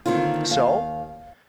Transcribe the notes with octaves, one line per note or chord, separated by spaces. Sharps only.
D3 D#3 A#3 C4 F4
D#2 F5